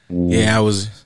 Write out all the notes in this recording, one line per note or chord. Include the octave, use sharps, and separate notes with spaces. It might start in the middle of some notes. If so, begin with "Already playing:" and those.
F2